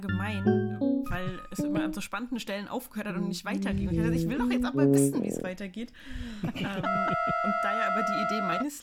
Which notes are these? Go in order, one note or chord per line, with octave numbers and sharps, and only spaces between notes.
G2 F6 A6
A2 G#3 F#4 G6
B3 C#4
D#6
D4
D#4
F3
G3
E3
B3
C#3
E1
E5 F5